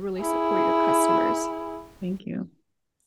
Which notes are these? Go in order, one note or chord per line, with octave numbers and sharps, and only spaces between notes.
E4 G#4